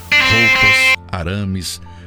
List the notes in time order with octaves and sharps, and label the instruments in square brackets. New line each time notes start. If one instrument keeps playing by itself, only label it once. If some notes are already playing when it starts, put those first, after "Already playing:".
[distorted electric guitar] D4
C4
C4